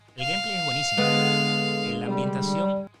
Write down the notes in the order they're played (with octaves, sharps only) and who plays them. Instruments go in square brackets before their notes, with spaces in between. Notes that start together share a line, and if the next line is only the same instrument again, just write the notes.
[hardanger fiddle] F5
[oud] D3 G#3 B3
[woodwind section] G3